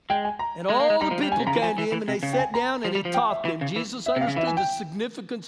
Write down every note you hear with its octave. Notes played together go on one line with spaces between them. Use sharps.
G#3 G5
G#5
A#5
G#3
A#3
G#3
G3 A#5
F3
G3
G#5
C3
C#3 A#5
E3
F3 G#5
E3
E3
C3
C#3
G5
G#5
A#5
F3
G3
F3
G5
E5
E3
C#3
E3
E5
C3 F5
C#3
E3 E5
G#5
G5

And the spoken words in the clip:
And all the people came to him and they sat down and he taught them. Jesus understood the significance